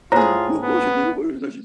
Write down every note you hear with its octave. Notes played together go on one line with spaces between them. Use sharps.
A2 F4 G#4 C5 C#5 A#5
B3